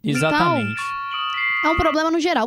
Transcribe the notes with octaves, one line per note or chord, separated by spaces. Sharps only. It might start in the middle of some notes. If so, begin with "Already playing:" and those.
F6 A6 D7 E7 F7
C#6 A6 D7
D#6 D7 F#7 G7
B6 C7